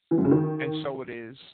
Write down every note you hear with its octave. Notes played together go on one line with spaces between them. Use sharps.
E3
F#2
C#3
D#3